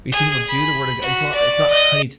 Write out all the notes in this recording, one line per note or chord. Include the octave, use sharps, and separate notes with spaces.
G#4
B5
F#4
D5
D#5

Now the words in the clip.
We see people do the word of God, and it's not, it's not honey to